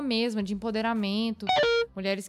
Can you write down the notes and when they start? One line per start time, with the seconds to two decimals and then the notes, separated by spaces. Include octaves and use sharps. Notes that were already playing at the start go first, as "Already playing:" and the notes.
1.49 F#5
1.56 D5
1.63 A#4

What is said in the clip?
mesma, de empoderamento. Mulheres